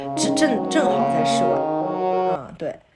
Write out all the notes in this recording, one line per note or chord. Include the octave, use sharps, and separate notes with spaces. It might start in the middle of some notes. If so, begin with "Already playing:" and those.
Already playing: C#3
D#4
D#3 G#3 C#4
F#3
C#3 A#3
A#3
A#4
F#4 A#4
D#3
F#3 F#4 A#4
F#4 A#4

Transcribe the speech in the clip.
正正正好在试管，嗯，对。